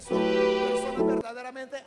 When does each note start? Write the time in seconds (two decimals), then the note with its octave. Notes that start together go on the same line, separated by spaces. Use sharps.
0.10 F#3 A3 E4 G4 A4 B4
0.97 F#3 A3 E4 A4